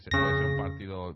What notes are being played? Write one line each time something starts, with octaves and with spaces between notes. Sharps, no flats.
F2 C#3 A#6